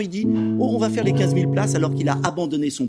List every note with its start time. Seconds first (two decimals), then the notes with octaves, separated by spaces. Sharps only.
0.23 A2 A3 E4 A4
1.02 C#3 F#3 A3 F#4 B4